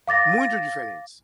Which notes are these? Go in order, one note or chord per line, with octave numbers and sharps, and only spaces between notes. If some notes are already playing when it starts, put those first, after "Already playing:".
F5 D6 A6 A#6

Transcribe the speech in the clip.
muito diferentes.